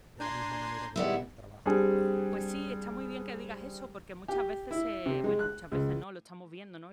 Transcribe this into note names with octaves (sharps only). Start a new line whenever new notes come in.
D4 G#5 A#5 C6 G6
D#3 G3 G#3 B3 E4
G3 C4 D4 G4 G#4
G4
E4
C3
G#3
F#6
C#2